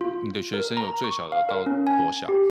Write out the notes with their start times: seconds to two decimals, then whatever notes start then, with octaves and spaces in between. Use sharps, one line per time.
0.01 F4
0.54 A#4
0.77 A#5
1.04 C#6
1.32 F5
1.49 A#4
1.66 C#4
1.87 G#5
2.29 G4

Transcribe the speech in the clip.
你的学生有最小的到多小？